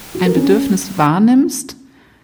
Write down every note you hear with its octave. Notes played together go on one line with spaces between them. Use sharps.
F#4
A#4
C#4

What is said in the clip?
ein Bedürfnis wahrnimmst